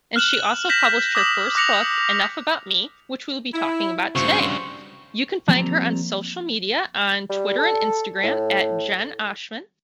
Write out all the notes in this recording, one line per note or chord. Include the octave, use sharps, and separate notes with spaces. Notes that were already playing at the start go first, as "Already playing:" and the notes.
F6 F#6 E7 F#7
G6 A#6 B6 E7 F#7
D6 D#6 B6 E7 F#7
D6 F#6 A#6 C#7 F7
E4
G2 C#3 C4 F#4 C5 C#6
F3 G3 A#3 C4 E4 A#5
G3
A4
A2